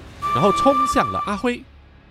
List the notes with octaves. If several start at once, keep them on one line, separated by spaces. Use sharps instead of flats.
D6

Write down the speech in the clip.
然后冲向了阿辉。